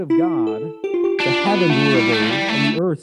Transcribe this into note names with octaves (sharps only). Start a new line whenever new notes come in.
E4
A4
G4
F4
G4
D4 F4
B3
A3
G3 E4
A3
F3
G3
A3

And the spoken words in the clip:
of God the heavens were of old, and the earth